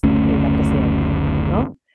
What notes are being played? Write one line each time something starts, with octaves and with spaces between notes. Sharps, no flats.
F#1 D2 A3 C#4